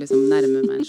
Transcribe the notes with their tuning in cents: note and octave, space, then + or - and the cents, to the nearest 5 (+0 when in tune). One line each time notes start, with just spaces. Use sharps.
G4 +35